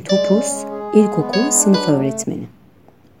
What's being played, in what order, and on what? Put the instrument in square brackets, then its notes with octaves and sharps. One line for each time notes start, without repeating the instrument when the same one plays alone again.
[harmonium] G#3 [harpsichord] D5
[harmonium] C#4
G#3
G#4
G#3
B3
[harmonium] G#3 [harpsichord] C#5
[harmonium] D4
[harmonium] F#3 [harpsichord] B4
[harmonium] A3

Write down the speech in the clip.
Topuz, ilkokul sınıf öğretmeni.